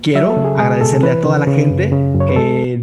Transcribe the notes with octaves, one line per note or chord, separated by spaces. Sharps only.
F#3 E5
A4
C#3
G#4
G#3 G#4
B2 A4
E3 B4
C#3
C#3
F#2
C#3
F#2
C#5
B4
G#3 A4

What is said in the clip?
quiero agradecerle a toda la gente que